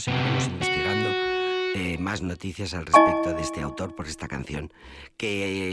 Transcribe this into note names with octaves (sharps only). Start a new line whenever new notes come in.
C3 B3
F#4
E4 D#5 G#5 A5 C#6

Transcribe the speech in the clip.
seguiremos investigando eh, más noticias al respecto de este autor por esta canción que